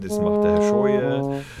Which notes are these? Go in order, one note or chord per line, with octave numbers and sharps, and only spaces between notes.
G#3
C#3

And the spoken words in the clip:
das macht der Herr Scheuer.